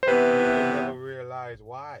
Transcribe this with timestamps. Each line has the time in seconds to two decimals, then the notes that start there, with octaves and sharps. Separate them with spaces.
0.03 C5
0.07 C3 E3 B3 B4